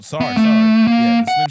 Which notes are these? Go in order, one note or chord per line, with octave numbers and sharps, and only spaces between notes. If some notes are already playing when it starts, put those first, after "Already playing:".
B3
A3
A#3
F#5